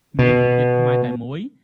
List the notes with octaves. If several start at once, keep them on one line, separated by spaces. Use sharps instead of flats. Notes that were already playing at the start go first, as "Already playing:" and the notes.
B2